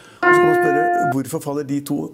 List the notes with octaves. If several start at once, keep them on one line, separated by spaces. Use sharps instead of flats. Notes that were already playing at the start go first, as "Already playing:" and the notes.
F4